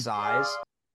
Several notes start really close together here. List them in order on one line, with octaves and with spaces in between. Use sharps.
C6 G#4 D5 F5